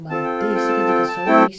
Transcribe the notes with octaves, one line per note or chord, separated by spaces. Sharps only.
C4 F4 A4 A5
G5
F5
G5
A5
G5
A5
A3 C4 E4 A4 G5